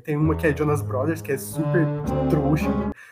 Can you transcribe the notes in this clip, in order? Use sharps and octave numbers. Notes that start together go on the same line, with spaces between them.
E2
G#2
D3
D2 C4
G3 G#3 C#4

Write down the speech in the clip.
Tem uma que é Jonas Brothers, que é super de trouxa, mano.